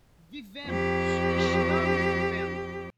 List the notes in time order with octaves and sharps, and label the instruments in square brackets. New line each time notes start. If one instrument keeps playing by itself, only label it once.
[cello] F2 G4